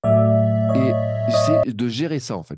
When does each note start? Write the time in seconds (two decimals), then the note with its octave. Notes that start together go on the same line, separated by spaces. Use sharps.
0.04 A2 F#3 A3 D5 E5
0.69 C#5 D#5
1.34 C#5 D#5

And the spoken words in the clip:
Et c'est de gérer ça, en fait.